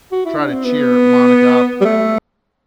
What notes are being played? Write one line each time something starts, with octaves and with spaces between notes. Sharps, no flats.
F#4
E4
D4
C4
B3
G3
A3